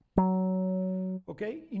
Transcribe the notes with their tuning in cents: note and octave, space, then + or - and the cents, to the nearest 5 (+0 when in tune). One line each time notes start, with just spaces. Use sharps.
F#3 +15